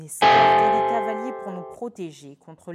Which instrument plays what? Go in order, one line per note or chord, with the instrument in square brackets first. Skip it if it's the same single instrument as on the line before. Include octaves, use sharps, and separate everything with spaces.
[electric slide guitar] G4 A4 C5 E5 G#5